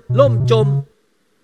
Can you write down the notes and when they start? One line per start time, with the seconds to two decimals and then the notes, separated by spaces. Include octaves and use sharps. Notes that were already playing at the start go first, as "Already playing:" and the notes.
0.09 B2
0.27 A#2
0.40 C3
0.44 B2
0.61 C#3